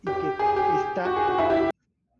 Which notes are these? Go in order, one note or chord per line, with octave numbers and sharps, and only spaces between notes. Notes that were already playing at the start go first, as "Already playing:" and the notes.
G4
G#4
G4
F#4
G#4
F#4
E4
G4